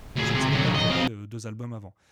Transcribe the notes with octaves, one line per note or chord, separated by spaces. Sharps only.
D2 G#4
C3
D3 F#3
D#5
C4 F5